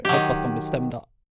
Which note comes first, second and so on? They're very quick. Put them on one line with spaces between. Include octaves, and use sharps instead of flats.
G4 F#3 D#3